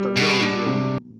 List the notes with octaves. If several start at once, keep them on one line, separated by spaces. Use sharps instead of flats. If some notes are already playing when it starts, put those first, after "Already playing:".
Already playing: G3
B2 G#4
D4
C3